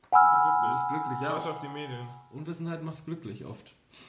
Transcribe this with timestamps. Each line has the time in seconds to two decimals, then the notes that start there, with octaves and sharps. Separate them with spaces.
0.13 F#5 G#5 B5 E6 F6